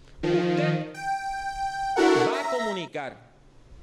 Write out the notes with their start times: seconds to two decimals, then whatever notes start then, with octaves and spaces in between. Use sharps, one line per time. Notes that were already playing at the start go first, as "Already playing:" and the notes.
0.23 D#3 F3
0.94 G5
1.96 D4 E4 F#4 A4 A#4 F#5
2.32 E5 A#5